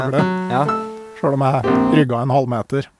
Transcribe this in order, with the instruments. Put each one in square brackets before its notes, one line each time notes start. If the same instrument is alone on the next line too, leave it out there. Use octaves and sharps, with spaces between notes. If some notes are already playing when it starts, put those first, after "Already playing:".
[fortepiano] F#3
A3 E6
[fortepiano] A#1 G4 [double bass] A#3 C4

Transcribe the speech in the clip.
hagle. Ja. Sjøl om jeg rygga en halvmeter.